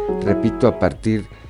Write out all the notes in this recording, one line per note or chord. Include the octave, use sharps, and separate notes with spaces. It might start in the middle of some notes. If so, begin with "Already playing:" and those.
Already playing: G#4
F#3
E4